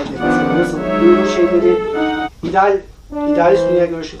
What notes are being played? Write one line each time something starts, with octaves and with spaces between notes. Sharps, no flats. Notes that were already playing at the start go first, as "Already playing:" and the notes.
D#3 F3 B3 D4 D5 F#5
F#3 G#3 D#4 C#5 E5
A4
D3 D#4 F#5
D4
E3 C5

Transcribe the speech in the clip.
edemeyiz. Hani nasıl duyulur şeyleri ideal idealist dünya görüşünün